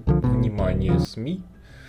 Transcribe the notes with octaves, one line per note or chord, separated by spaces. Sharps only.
C2 D3 F3
G#1 B2
D1
D#2 C#3 F3